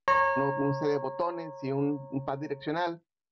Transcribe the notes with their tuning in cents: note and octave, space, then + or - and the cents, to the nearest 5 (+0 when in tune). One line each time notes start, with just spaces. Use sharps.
C#5 -25 A#5 -10